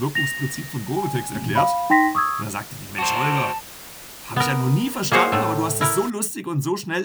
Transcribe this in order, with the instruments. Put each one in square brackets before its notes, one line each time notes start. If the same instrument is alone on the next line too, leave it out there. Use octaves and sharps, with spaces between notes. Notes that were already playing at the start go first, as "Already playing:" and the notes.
[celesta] A#6 F7
G#5
F5 B5
D#4 G5 C6 A#6 B6
C#6 D#6 E6 G#6
[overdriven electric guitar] F#4 C5 [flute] A5
[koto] B3 A#4
A#3 G#4 C5 C#5 F#5 A#5
A2 A3
E4 A#4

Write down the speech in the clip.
Wirkungsprinzip von Gore-Tex erklärt. Und da sagte die, Mensch, Holger, habe ich ja noch nie verstanden, aber du hast es so lustig und so schnell